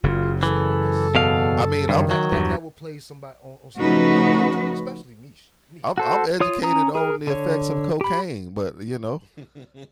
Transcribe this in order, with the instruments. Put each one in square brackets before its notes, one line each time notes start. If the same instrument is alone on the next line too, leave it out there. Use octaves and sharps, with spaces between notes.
[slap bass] F#1 C#3 [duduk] F4
[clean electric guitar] E3 [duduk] A4
[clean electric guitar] E2 B2 F5
[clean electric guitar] G2 [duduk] D#3
[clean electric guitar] F#3
[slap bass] E2 G2
[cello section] C#3 F3 A3 D#4 F#4 B4
[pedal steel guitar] F#4 A4 C5
F4 C#5 D#6
C#4 A#5 D#6
G#4 A#4
D3 C#5
G4 B5